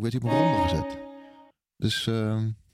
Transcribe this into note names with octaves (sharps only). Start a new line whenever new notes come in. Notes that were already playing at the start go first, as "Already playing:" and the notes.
C#4 D#4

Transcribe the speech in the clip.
Werd hij op een ronde gezet. Dus uh,